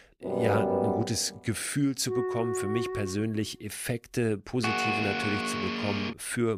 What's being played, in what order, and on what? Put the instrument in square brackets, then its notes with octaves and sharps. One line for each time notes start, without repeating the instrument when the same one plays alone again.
[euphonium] F#2 [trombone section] G3 B3
[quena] F#4
[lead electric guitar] A#3 G#4 [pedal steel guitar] F#4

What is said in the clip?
ja, ein gutes Gefühl zu bekommen, für mich persönlich Effekte, positive natürlich zu bekommen für